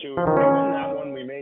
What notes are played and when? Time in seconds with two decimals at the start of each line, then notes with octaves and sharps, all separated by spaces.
0.17 F3
0.27 D#3
0.37 C#4